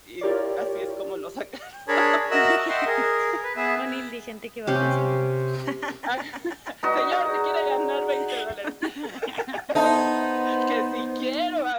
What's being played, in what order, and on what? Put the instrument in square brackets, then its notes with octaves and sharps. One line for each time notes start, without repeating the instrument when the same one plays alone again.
[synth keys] E4 F4 G4 A#4 C#5 D5
[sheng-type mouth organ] D4 G#4 A#4 C#5 A5 B5
F#4 A#4 D#5 E5 E6 F#6
D#5 E5 F#5 G5 C6
G#4 A#4
B4
B3 G#4 B4 E5
[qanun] C3 C#4 G4
[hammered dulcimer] D#4 F#4 [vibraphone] B4 D5 D#5
[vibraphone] G#4 D5 A#5
[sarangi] B3 [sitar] D#4 [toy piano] A4 E5 A5 [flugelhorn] C5